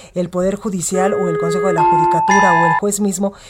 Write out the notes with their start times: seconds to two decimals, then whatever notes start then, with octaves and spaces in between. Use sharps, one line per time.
0.94 G#4
1.78 F4 A5
2.29 G#5 B5 A6 C7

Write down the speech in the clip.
el poder judicial o el Consejo de la Judicatura o el juez mismo